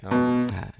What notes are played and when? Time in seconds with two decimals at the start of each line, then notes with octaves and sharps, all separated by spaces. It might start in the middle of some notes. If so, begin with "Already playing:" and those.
0.11 B2